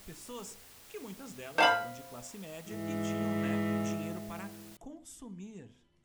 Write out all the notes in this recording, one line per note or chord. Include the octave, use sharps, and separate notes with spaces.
C5 F5 B5
G#2 E3